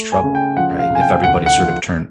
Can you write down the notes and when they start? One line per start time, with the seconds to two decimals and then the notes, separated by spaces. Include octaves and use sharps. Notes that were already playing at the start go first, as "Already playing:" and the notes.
Already playing: A3
0.12 G#5
0.23 C#3
0.35 G5
0.57 F3 F#5
0.79 F5
0.90 C3
0.95 G#5
1.01 G5
1.24 D2 F#5
1.46 F#5
1.58 F3